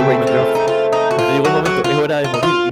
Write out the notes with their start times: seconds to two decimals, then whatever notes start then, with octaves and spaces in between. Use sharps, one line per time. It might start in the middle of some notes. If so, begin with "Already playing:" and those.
Already playing: C#3 A3 C4
0.27 F4
0.55 D#4
0.68 F4
0.92 D#4
1.11 F#4
1.19 F4
1.45 F#3 F#4
1.65 F#3 F#4
1.84 F4
2.24 F4
2.34 D#4
2.43 F4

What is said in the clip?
el Wake momento. off. Me llegó el momento. Es hora de morir y